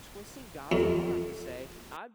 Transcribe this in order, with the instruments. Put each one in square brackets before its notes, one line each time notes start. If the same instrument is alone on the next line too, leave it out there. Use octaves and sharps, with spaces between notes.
[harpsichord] F2